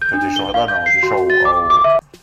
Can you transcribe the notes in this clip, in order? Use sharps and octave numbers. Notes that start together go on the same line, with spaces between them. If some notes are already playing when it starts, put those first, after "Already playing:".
G6
D4
G7
F5
G6
C7
F#4
A6
D6
D6
E5